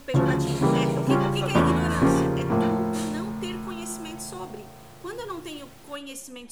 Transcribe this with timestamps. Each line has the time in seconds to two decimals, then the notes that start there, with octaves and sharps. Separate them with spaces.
0.14 D2 C#3 F3 C#4
0.61 C#3 E3 G3 A#3
1.07 C#3 G3 C#4 F4
1.55 E2 E3 A3 C#4
2.02 C#3 F3 A#3 C#4 G4
2.50 A2 F3 A#3